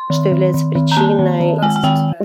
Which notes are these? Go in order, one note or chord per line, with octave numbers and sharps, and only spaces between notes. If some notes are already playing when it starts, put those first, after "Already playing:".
Already playing: C6
D#3
D#3
D#3
D#3
A#5
A#3 A5
D#3
D#3
G#3 G#5
G#5
D#3 G5